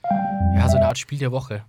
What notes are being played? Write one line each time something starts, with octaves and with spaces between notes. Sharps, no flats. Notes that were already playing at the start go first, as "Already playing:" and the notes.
F5
G3 G5
G3
F2
G3
E5